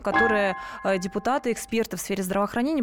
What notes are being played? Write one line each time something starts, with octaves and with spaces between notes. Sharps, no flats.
G5 C6 G#6